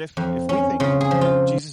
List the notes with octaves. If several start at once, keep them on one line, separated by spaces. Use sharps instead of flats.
F2
C#4
C#3 F4
G#4
F3
F4